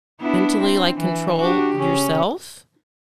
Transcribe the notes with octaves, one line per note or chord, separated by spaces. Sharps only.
B3 D4 E4
C4
E3
D4 F#4 G4
C#3 C#4